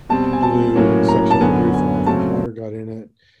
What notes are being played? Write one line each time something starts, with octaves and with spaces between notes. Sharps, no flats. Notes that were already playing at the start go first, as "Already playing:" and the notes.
B2 G3 C4 A5
G#5
A5
A2 F#3 A#3 C#4
A#5
A5
F#2 D3 F#3 B3 G#5
G#5
C#3 F#3 A3 C4 A5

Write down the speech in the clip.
blew a section of the roof off and water got in it